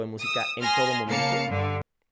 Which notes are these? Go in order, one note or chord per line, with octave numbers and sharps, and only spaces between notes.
D#6 E6
G#5 C6 D#6 F6 A#6
C#3 A#3 F5 A5 C#7
G2 D3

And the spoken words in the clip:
de música en todo momento